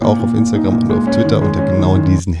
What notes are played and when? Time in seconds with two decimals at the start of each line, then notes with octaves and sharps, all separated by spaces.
0.02 A#2
0.20 A#2
0.37 A#2
0.55 D#4
0.72 A#2
0.90 G#3
1.07 C#4
1.25 D#3
1.42 G#3
1.59 C#4
1.77 D#3
1.94 D#3